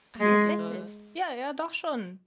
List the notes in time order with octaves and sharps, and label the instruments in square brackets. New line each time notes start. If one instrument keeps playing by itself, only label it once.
[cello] G#3